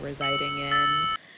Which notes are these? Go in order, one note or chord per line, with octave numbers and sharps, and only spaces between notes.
E6 C#7 F#7
E6 A6